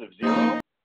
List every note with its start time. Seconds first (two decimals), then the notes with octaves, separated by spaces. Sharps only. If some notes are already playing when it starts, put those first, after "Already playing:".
0.22 C#3 F3 A#3 C4 D#4
0.37 A#3